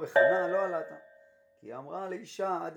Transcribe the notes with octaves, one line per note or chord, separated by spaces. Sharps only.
C#5 D#5 E5